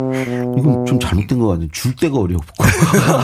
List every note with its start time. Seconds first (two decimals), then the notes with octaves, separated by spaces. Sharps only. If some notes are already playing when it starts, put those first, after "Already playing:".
Already playing: C3
0.26 B2
0.64 B2